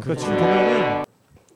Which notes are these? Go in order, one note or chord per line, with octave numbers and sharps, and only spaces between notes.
B2 D3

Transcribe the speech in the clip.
그러니까 지금 보면은